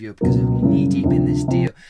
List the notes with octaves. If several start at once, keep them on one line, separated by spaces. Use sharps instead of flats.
C#2 B2 F#3 A#3
F#2 C#3 E3 G3
D2 C3 F3
C3 F3